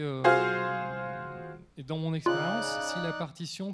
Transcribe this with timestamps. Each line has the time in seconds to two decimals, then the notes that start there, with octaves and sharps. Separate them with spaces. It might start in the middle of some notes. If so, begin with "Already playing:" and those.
0.24 F4 F#4 G#4 C5 F5
2.26 C#3 D#4 F4 D5 F#6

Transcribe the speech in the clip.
dans mon expérience, si la partition